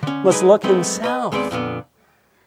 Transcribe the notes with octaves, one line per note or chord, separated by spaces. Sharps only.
D3 C#4
F#3 G#3 B3 D#4 G#4 B4
F#3 G#3 A3 B3 C4 D#4
B4 D#5 G#5
D#2 G#3 B3 C4 C5 D5
F2 A#2 D3 B3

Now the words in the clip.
must look himself.